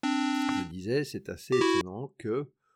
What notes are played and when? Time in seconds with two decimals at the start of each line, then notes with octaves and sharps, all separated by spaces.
0.03 C4 D4
1.52 G4
1.61 E4 F#4